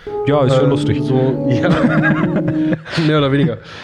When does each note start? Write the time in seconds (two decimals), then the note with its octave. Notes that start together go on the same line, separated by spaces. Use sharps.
0.07 G#4
0.32 D3
0.59 D4
0.83 A3
1.06 B3
1.27 C#4
1.45 D#4
1.71 G3
1.87 D#3
2.18 F3
2.47 D#4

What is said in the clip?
Ja, ist ja Äh, lustig. So, ja. Mehr oder weniger.